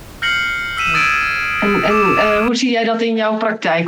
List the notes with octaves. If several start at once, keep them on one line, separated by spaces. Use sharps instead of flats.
F6 G6 A#6 C7 C#7 F#7
E6 B6 D#7 E7
D#6 E6 G#6 A6 C#7 D7
D6 E7